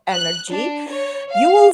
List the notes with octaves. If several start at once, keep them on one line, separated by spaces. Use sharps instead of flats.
F#6
D4
C#5
F5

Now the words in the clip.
energy. You will